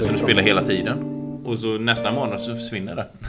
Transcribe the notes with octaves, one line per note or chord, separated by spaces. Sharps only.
D3 B3 D4 D#4 G4 G#4
A#3 D5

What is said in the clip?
som du spelar hela tiden. Och så nästa månad så försvinner det.